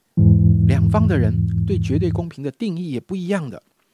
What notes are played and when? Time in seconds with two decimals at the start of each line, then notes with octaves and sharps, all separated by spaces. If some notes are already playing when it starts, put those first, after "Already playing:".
0.17 E2 G#2 E3